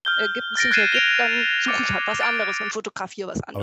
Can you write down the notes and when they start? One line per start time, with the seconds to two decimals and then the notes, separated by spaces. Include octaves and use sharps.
0.05 F6 G6 G7
0.56 F6 A6 A#6 D7
0.71 F#6 G#6 A6 C7 D#7 E7
0.92 D7 F7 G7
1.68 D6 A6 C#7 D7
2.21 A6 D7